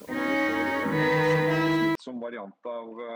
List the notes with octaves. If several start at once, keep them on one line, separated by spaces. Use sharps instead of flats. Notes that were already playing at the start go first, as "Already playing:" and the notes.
C#4 D#4
D#3 B4
E4